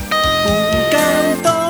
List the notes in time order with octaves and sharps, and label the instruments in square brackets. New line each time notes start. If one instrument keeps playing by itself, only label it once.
[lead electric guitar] D#5